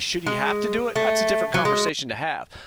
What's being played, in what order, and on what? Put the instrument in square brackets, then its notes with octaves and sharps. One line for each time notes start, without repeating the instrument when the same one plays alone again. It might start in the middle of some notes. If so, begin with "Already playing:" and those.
[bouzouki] G#3
A3
F#3
G#3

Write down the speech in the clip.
Should he have to do it? That's a different conversation to have.